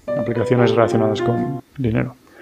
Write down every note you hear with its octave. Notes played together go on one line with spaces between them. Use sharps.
B2 D5
B4
B2
G4
A4
F4
B2 G4
F4
B2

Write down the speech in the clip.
Aplicaciones relacionadas con dinero.